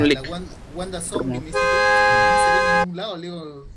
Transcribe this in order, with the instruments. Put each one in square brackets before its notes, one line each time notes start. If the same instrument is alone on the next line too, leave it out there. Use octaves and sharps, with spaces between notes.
[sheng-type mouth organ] G#4 C5 G#5